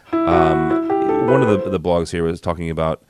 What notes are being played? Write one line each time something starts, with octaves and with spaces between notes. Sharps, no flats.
E4
F#4
E4
G4
A4
B4
C5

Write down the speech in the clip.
Um, one of the, the blogs here was talking about